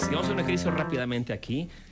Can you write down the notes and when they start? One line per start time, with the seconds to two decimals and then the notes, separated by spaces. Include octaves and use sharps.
0.02 F2 G3
0.23 C3 F3
0.45 F2
0.67 E3 F3